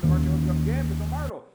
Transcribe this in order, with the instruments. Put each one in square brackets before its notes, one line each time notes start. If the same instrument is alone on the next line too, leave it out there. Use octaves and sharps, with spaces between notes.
[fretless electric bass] D#2 D#3 A#3 C#4